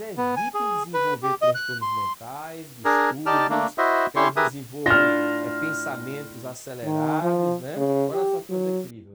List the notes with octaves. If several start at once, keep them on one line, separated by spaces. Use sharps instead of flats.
B3
G#5
G#4
B4
G4
D#5
F#6
C6
D4 G#4 A#4
D#4 G4 D5 A5 F6
A3 A#3 D4
E4 F#4 C5 D#5 E5
C#4 E4 G4 C6 C#6
G4 G#4 A#4 B4 E5 D#6
A2 D4 F4 F6 A#6
D#3
F3
C#3
G4
F#3